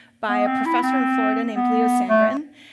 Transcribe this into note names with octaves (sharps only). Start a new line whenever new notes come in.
B3
C4
E4
C4
B3
A3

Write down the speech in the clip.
by a professor in Florida named Leo Sandgren.